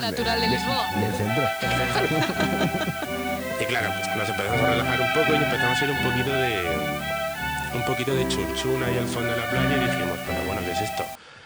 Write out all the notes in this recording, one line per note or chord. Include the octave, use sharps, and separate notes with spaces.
D2 C3 F#3 F#5 A5
G2 F#3
E5 G5
C2 B2 F#3 E5 G5
E5 G5
E2 C3 G3 E5 G5
E2 C3 G3 D5 F#5
C5 E5
G2 F#3 E5 G5
E2 C3 F#3 D5 F#5
E5 G5
D2 C3 F#3
F#5 A5
E2 B2 G3 F#5 A5
E5 G5
D2 D3 F#3 D5 F#5
E5 G5
D2 C3 F#3 F#5 A5
D5 F#5
C2 C3 F#3 E4 G4
E2 B2 G3
D5 F#5
C2 C3 F#3
E2 C3 F#3 E5 G5
E5 G5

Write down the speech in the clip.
Natural de Lisboa. Del centro. Y claro, nos empezamos a relajar un poco y empezamos a ir un poquito de un poquito de chunchun ahí al fondo de la playa y dijimos, pero bueno, ¿qué es esto?